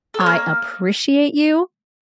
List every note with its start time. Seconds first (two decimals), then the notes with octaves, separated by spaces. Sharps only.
0.14 A4
0.20 C#5
0.26 A#3